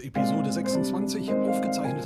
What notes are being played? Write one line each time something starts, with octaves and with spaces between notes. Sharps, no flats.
A#2 G#3 C4 D5 F5
C5
C3 G3 D4 D5
D5
D#3 G#3 C4 C5 D#5
D5 F5
D5 F5
A#2 F3 A#3 F5 G#5